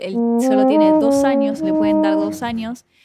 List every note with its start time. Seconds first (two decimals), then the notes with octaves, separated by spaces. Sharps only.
0.13 A#3
0.42 C4
0.72 D#4
1.01 C#4
1.60 D#4